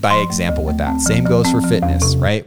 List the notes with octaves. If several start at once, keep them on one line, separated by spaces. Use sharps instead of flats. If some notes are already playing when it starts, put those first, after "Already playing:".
F3 C6
A3
D2
A3
C4
F3
F3
C4
F3
E2
C3